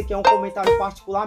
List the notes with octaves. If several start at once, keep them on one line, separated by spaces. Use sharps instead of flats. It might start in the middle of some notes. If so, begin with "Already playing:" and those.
C5 A#5
A#4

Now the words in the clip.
aqui é um comentário particular